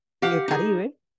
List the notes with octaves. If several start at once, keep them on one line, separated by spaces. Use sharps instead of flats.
G4 F5 F#5
D#4 G#4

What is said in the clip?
en el Caribe